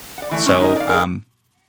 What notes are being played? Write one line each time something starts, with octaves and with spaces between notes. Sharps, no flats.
D5 F#5
E3 A3
B2 G#3 C4 C#4
D#4 A#4 D#5
D5 F5
G#4 A#4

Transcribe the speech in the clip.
So um,